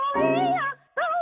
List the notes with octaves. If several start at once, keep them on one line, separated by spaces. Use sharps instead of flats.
C#3 G3 C4 F4 A#5 C#6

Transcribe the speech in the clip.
一样，都